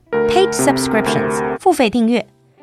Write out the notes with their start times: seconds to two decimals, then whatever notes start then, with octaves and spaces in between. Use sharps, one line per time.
0.13 D2 A#4
0.59 C3
1.06 D2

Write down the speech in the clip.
paid subscriptions, 付费订阅,